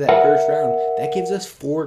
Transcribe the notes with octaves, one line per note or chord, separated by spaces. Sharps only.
A#4 E5 F#5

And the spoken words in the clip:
that first round, that gives us four